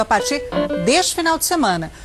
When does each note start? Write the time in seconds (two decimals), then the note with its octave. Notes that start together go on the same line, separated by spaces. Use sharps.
0.19 B4
0.52 F3 F#3 A3 D4
0.69 D4 C5